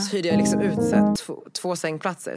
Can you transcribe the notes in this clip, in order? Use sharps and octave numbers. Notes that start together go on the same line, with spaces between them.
F2 C3 D#3 G#3
F2 D#3 A#3
G#3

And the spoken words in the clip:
Så hyrde jag liksom ut så här, två, två sängplatser.